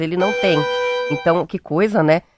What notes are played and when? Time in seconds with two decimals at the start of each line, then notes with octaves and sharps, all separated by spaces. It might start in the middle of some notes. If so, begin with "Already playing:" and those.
0.20 B4 G5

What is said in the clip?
ele não tem. Então, que coisa, né?